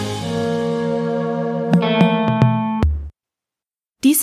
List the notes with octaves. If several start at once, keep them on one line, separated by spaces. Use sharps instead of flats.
E3 A#3 C#5
A3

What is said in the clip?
Dies